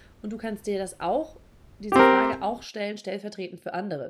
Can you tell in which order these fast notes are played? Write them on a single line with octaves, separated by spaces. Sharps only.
G4 C4 A#4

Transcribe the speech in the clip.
Und du kannst dir das auch, diese Frage auch stellen, stellvertretend für andere.